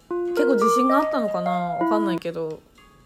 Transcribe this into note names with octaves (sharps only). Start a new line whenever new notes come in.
F4
A#4
D6
D#5
F5
E4